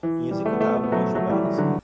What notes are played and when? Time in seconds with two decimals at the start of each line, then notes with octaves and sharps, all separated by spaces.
0.03 E3
0.31 E3 G3
0.46 A3
0.52 B3
0.61 A3
0.69 B3
0.77 A3
0.84 B3
0.92 F#3 A3
1.15 F#3 A3
1.30 E3 G3
1.44 E3
1.58 D3 F#3